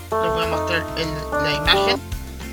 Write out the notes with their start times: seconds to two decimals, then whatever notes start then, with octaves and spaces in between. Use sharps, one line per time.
0.12 A3
0.51 D#4
1.32 D4
1.73 G3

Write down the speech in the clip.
les voy a mostrar la imagen,